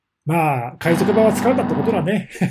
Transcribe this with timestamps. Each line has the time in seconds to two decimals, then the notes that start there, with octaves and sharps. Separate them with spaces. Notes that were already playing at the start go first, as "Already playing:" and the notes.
0.88 G2 B2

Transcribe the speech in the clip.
まあ、海賊版は使うなってことだね。